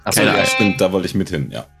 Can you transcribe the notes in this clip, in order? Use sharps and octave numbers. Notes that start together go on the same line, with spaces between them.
C#3
D#3
C4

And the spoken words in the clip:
Achso, Keine ja, Ahnung. stimmt, da wollte ich mit hin, ja.